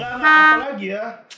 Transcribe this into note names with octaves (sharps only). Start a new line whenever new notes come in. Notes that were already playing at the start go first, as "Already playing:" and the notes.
D#4